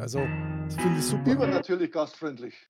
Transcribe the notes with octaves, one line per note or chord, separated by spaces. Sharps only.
F2 D#3 A5
B3 E4 F#4 B4 G#5
C#3
C#4 D4 F#4 A4 C#5